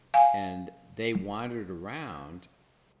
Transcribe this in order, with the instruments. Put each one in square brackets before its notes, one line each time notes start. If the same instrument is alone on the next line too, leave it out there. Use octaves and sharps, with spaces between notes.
[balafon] F5 G#5